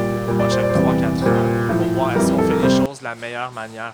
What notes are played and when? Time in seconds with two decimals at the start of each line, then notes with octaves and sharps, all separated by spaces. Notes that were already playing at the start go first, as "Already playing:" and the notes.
Already playing: A#2 G3 D5
0.28 A#2 G3
0.40 D5
0.51 C5
0.63 D5
0.69 C5
0.75 E2 C3 E3 G3 D5
1.22 A#2 G3 C5
1.69 A2 F3
2.15 F2 E3 G3 A#4
2.38 A4
2.50 A#4
2.62 C3 G3 C5